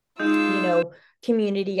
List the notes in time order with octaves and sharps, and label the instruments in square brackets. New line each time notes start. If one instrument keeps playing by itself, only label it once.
[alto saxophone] G#3 [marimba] D#4 [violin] F4 E6 [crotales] G6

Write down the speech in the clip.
you know, community.